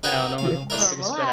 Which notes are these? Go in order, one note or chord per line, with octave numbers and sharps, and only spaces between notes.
D#4 F#4 A#4 B4 G5
F5
A3 A#3 D4 E4 A#4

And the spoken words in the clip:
Né? Não, não, não consigo Vamos esperar.